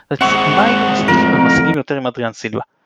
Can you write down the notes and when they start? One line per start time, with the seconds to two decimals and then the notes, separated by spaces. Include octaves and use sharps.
0.21 G#3 C4 F#5 C#6
1.08 F2 A2 A#4